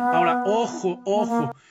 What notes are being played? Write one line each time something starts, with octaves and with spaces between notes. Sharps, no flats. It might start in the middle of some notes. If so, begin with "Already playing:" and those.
Already playing: B3
A#3
A#3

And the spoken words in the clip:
Ahora, ojo, ojo,